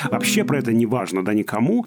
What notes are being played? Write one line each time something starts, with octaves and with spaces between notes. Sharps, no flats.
B3
G#3
C3